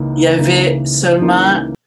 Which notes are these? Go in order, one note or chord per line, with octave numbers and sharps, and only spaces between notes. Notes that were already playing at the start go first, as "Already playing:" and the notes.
Already playing: C#2 C#3 E3 A#3 D#4
C#2 C#3 E3 A#3 D#4
C#2 C#3 E3 A#3 D#4